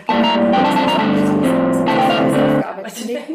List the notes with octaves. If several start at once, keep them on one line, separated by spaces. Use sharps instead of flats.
A2 G3 A#3 A5
A#5
G2 D3 F3 C4 G5
A5
A5
A#5
G2 D3 A3 A5
A2 F3 C4
D2 C3 E3 A3 C4 A5
G5
F5
D2 D3 A3 C4